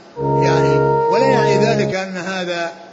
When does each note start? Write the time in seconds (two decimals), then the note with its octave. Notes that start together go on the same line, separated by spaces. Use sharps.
0.17 C#2 C#3 G#3 A#4
1.17 C#2 C#3 G#3